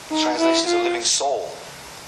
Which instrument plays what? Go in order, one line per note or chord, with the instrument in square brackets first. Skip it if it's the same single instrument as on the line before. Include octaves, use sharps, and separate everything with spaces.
[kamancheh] D#4
E4
F4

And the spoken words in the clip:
translations, a living soul.